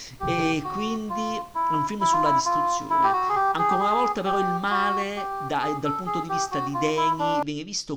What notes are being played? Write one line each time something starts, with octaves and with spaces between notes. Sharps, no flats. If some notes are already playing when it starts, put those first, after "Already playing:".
G4
F#4
F4
E4
E4
F4
E4
F4
E4
G4
F#4
G#4
G4
G#4
G4
G#4
G4
F#4
G4
G#4
A4
G#4
G4
F#4
F4
E4
D4